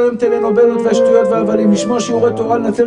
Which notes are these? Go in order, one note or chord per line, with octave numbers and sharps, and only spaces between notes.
G#4
A#3
C5
E3
D5
A2
C#3